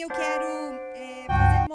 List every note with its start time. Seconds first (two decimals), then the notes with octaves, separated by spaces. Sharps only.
0.10 D4 C5 F#5
1.29 C#2 G2 F3 F#4 G5